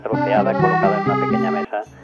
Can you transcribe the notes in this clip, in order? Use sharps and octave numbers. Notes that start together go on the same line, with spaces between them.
C3 D4
G3 C#4
C4
C#4
E3 F#4
G3 G4
C3 G#4
A3 G4